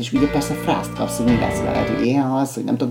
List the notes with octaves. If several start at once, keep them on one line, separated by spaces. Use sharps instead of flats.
A#1 A#3 D4 A#4 B4
C#4 D4
G#1 D#2 A#2 D3 F#3 G3 A3
A3 D4 E4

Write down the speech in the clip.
És ugye persze frászt kapsz, hogy mi lesz veled, hogy ilyen halsz, hogy nem tudom,